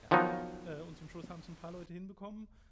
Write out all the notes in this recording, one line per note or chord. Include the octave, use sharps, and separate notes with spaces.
D#3 F3 F#3 B3 D#4